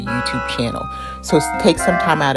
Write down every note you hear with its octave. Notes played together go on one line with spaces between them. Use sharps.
C#4 B4 C#5 G#5 E6 F#6
D#6
D#4 F5 F#5
F4 G4 C5 D5 E5 F5
B4 G5 E6 F#6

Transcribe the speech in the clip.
YouTube channel. So take some time out